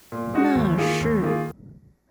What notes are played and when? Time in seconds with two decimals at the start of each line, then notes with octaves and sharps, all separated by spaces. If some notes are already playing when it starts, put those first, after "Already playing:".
0.12 A#2
0.34 G#3 D#4 F#4
0.55 D#2
0.78 D#3 A#3 F4 G#4
1.00 D#2
1.22 D#3 A#3 F4 G#4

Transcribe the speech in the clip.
那是